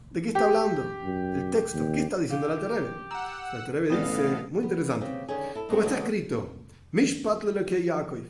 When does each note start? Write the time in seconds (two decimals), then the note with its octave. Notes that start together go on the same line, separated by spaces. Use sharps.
0.35 G4
1.04 F#2
1.74 D#2
2.30 G4 F5
3.11 F#5 A#5 E6
3.90 A1 B3 C4 A4 B4 D5 D#5 F5
4.63 B3
5.01 C#3 C4 G4
5.28 D3 D#3 C#4 G#4
5.55 E4 A4
5.69 G#3 A3 B3 C4 D#4 F#4
5.83 B2 D3 E3 F#3 G#3 A#3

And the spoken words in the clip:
¿De qué está hablando? El texto. ¿Qué está diciendo el Alter Rebbe? El Alter Rebbe dice, muy interesante, como está escrito, Mishpat Yaakov.